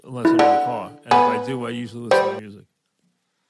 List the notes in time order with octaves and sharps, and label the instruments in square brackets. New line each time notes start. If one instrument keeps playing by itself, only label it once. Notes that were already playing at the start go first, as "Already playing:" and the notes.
[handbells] E4
[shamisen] D3
[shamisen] B3 [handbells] G#5
[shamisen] G3 [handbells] C5